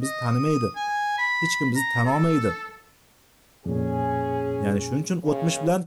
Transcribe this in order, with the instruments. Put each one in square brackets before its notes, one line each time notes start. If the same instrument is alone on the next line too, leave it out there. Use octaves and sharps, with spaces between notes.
[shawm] D#5
D#6
G#5
B5
A#5
A4
[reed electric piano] F2 A#2 [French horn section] C#4 G#4
[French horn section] D#2 C#3